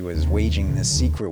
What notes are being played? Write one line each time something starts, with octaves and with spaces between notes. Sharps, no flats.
D#2 C3
A#1 A#2 D3 F#3
D#2 C#3